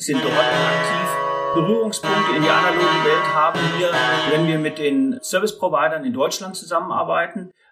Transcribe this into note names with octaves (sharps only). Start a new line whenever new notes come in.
D#3
C#3
B2 D#3
C#3 E3
D#3 G3
D#3 G3
D#3 G3
C#3 E3
B2 D#3
D#3